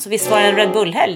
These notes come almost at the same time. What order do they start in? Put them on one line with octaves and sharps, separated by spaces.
F#3 D4 C4 G#4